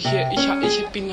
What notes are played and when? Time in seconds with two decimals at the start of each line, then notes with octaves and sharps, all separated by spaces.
0.05 C3
0.37 C#4
0.63 G#4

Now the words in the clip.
hier, ich, ich bin